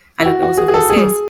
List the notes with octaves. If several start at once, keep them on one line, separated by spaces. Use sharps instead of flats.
E4
F#4
F#4
G#4
G#4
A4
G#4